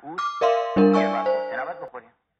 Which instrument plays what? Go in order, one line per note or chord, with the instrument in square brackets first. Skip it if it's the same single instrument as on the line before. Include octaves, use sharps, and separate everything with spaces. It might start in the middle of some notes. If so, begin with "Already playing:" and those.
[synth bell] D6 F6
A#4 D5 E5 F5 C6
G3 D4 E4 A#4
D5 E5 G#5 C#6 E6
C5